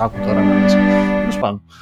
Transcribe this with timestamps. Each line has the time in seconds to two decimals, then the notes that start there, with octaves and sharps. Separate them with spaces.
0.13 G3 B3 D4